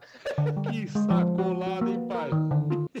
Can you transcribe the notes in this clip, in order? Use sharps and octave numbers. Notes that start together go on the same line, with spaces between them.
D3
G3
G#3
F3
F#4
F#4
A#3
B4
A#4
D#3
D3
F4